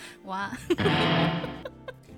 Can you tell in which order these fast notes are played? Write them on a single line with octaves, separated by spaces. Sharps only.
G#2 E2 D3 F3